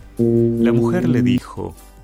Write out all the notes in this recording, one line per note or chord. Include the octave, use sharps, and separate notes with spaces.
A#2
A#2
B2